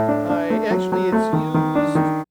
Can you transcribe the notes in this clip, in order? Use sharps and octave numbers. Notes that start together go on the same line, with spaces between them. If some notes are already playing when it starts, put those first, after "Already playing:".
Already playing: A2
D4
D4
A3
F#3
F#3
A3
D#3
D#3
D4
D#3